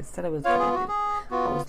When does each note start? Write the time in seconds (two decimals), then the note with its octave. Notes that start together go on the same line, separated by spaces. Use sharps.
0.45 B3 F4 C#5 F5
0.59 G#4
0.74 F#4
0.88 G#4
1.31 B3 F4 F#4